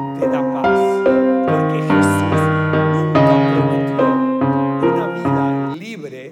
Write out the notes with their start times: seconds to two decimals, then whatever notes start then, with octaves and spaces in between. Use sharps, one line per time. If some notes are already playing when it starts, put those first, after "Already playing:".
Already playing: C#3 A#5
0.22 C4
0.64 G3 F5
1.06 C4
1.48 D#3
1.90 G2
2.32 D#3
2.73 D#3
3.15 C#3 D#5
3.57 C#3
3.99 C4 C5
4.41 C#3
4.83 F3 A#4
5.25 C#3